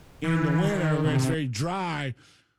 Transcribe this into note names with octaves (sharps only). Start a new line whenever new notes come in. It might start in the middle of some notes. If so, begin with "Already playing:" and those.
E3
D#3
C3